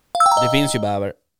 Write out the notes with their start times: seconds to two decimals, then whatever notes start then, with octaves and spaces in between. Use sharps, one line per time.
0.15 F5
0.20 E6
0.26 G5
0.32 A#5
0.37 D#5